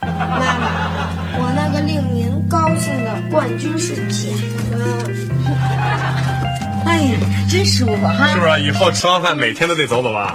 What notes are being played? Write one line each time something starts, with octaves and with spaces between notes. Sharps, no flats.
F2 E3 G#3 G5
G2 E3 A#3 G5
A#2 F3 G#3 E5
E5
E5
F4
E4
F4
E4
F4
G#4
A#2 G#3 G4
G#4
A#4
F4
G4
E2 C3
G5
G5
G#5
G5
G5
F5
G2 E3 G#3 G5
F5
G#2 G3 E5
E5
C#5
F5
F5